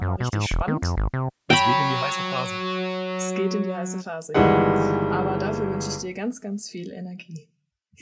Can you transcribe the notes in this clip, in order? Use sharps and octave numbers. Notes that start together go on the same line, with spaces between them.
F#2
B2
G#2
E1
D#3
F2
G#1
C3
F#3 C#5 G5 B5
G1 D#3 E3 G3 G#3 F#5